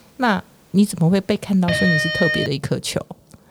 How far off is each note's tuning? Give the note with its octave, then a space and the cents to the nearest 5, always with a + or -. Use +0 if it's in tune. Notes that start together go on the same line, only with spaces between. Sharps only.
D#5 -20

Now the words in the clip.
那你怎么会被看到说你是特别的一颗球？